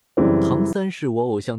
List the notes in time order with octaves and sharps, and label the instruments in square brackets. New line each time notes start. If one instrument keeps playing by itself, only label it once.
[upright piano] F#2 C#3 E3 G3 C4